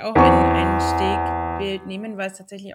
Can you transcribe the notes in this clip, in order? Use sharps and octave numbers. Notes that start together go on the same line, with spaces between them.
E2 C4 C#6